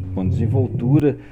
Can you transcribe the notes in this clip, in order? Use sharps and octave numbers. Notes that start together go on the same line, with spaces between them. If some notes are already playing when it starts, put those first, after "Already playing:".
Already playing: F#2
C3
A#2
G#2
G#2
A#2
A#2
C#3